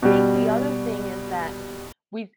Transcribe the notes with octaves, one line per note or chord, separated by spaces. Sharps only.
B2 G3